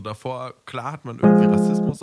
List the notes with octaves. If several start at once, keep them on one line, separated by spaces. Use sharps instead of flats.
F3 G#3 D#5